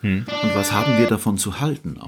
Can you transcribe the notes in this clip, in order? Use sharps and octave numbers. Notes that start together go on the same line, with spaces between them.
D4
D4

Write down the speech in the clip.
Hm? Und was haben wir davon zu halten auch?